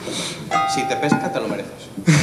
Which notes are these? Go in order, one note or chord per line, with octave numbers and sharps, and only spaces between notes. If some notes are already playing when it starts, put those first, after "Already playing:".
E5 F5 G5 D#6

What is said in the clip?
Si te pesca, te lo mereces.